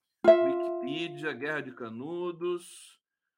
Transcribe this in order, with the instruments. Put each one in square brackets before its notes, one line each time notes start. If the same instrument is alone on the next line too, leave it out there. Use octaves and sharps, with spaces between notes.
[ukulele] F4 E5